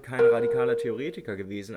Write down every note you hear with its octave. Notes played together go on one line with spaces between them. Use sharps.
A#4